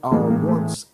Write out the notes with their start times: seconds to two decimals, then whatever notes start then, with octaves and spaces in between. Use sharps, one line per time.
0.11 A2 E3 G#3 A#3
0.30 A#3
0.49 A3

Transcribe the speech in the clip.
our words